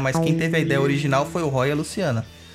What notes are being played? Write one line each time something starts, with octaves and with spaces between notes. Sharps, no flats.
E3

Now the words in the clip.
Mas quem teve a ideia Isso. original foi o Roy e a Luciana.